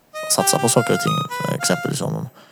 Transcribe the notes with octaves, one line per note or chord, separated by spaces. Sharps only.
D#5
G4
G4
F5
D#6
B4
F5